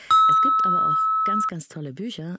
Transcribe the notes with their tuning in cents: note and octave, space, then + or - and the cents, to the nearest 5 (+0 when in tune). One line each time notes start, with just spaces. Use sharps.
E6 -25